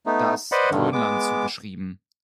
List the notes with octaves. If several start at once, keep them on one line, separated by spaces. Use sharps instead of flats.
A3 B3 D#4
B4 C5 D5 D#5 F#5 B5
G2 D3 D#3
G#3 B3 D6